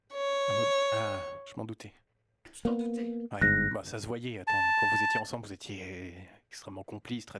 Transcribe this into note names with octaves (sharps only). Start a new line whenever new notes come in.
C#5
A#3 B3
G1 G#2 F#6 A#6
A5